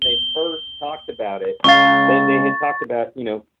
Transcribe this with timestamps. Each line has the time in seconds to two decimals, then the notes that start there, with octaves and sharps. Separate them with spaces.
0.02 G7
1.64 C#2 C#3 F5 C#6 A6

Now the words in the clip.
they first talked about it. They they had talked about, you know,